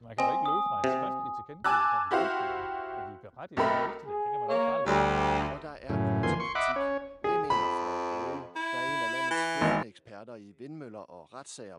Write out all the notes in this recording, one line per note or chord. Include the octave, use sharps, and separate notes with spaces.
C4 D#5 G#5
D#6
C3
G#5 A5 D6 E6 F#6
E4 F#4 G4 C5 F5
B1 A3 C4 A#4 B5
G#4
A#3 C#5
D2 G3
F#2 A2 C#3
F2 D3 E3 A#3 G#5 C6
C6 C#6
D#5 E5 F#5 B5 D6
C#4 C#5
G#4
F2 B5
E4
E3
G#1